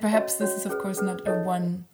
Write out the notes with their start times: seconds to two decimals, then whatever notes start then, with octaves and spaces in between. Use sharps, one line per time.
0.13 C#4 F#4 C#5 D#5
0.41 C#4 F#4 C#5
0.69 C#4 G#4 B4
0.97 C#4 G#4 B4
1.26 D#4 A4 C#5 D#5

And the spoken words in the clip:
perhaps this is, of course, not a one